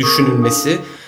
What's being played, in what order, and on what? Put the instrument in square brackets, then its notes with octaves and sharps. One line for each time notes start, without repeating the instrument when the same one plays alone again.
[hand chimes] B3 G#4 A#4 [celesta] C#6 D#6
[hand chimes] C#4 D4 A4
[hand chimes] E4 F5 [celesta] A4 D#6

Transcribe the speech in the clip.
düşünülmesi